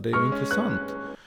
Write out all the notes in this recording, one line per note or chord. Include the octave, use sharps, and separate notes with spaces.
G#3 C#6 F6
C#4
F#6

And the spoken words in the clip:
Det är ju intressant